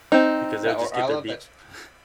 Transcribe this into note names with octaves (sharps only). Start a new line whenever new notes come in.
C4 D#4